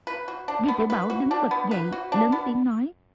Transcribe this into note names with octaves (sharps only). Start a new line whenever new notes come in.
B4
F#4
D4
B3
B4
F#4
D4
B3
B4
F#4
D4
B3